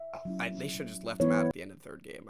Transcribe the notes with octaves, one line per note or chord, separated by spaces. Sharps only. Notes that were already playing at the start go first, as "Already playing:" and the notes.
Already playing: E5
F#3 C#4 E4
E3 B3 E4 C#5